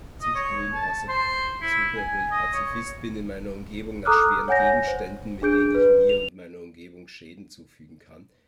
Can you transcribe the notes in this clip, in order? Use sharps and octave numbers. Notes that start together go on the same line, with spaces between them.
D#5
C#5
A5
C5
E4
G#5
D#5
C#5
A4 A#5 D6 D#6 F6 F#6
C#5 F#5 G#5 G6 A#6
C5
D4 G#4 G6 D7
B4
F7